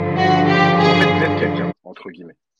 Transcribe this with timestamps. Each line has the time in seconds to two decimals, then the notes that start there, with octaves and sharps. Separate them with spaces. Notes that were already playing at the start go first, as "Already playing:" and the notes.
Already playing: G2 D3 F3
0.17 F#4
0.48 G4
0.79 G#4